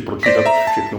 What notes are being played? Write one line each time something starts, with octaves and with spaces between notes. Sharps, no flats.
C5 D5 A#6 B6
E5 A#5
A5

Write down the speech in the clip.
pročítat všechno